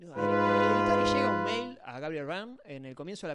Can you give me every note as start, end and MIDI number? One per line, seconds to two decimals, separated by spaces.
0.17 1.72 44
0.17 1.72 65
0.17 1.72 71